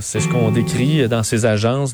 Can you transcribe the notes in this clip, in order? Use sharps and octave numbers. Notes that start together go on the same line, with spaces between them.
D#3 F3 A3 C4 F#4 G4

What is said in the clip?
C'est ce qu'on décrit dans ces agences.